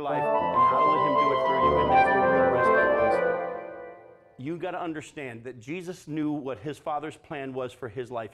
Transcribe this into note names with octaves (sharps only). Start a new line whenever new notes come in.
D3 A5
A3
B5
F2
B3 C6
C3
C6
G3
C2 B5
A3 C6
C3 C6
F3 B5
D2 C6
F2 B5
C3 G5
G3 D5
F2 C5
C4 B4
B2 C5
A3
D5
C2
A2 G5
F3 B4